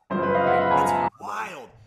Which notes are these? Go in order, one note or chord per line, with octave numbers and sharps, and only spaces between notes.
F#2 C#3 F3 C5
B4
D#5 F5
E5 F#5
B5
G#5 A#5
A#5
A5